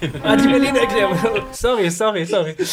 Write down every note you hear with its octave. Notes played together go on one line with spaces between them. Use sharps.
C#4
C4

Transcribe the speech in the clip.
ah, die Berliner Erklärung. sorry, sorry, sorry.